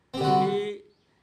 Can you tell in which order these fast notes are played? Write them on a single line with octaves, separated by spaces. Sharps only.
C4 G4 D3 F#4 G3